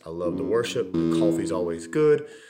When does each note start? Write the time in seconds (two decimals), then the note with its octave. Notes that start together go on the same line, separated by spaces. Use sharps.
0.24 E2
0.31 F#2
0.93 E2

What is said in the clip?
I love the worship. The coffee's always good.